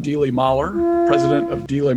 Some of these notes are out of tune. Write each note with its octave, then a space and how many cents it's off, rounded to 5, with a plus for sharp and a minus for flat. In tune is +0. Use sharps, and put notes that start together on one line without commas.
F4 -35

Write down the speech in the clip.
Deeley Mahler, president of Deeley